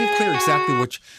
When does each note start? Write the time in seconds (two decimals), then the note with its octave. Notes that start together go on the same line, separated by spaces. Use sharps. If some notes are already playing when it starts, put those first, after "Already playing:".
Already playing: G#4
0.34 F#4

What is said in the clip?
it clear exactly what